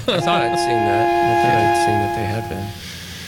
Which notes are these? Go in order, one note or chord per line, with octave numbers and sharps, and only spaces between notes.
F4 G#5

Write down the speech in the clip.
I thought I'd seen that. I thought Yeah. I'd seen that they had been.